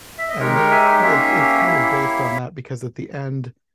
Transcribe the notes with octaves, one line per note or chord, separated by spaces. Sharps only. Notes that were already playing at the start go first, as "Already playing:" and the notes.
E5
D#5
G#3 D#4 G4 A#4 C#5
A#4 C#5
E5 G#5
A#3 C#4 G4 C#5 E5
A#3 E4 G4